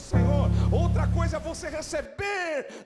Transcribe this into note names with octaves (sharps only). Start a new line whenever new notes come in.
C#2 G#2 F3